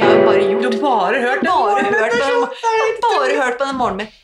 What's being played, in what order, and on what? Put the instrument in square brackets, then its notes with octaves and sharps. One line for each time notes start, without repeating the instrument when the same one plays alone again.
[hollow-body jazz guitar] F4 G4 G#4 B4 C#5 E5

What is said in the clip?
Jeg har jo bare gjort Du bare hørt jeg bare hørt på bare hørt på den morgenen.